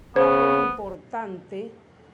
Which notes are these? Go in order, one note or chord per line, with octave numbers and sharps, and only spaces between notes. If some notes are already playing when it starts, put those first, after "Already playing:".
C#3 B3 C5